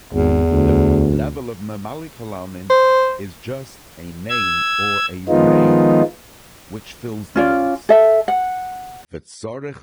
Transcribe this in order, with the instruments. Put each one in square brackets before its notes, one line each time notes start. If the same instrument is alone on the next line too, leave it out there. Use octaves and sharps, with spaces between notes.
[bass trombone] G#1 [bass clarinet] E2
[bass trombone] D2
[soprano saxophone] C5
[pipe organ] E6 G#6
D#3 F3 G#3 B3 D#4 F4
[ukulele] C#4 F4 D5
A4 E5
F#5